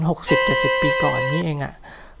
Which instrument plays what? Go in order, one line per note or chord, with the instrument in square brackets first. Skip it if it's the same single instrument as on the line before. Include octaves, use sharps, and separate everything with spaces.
[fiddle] C5 B5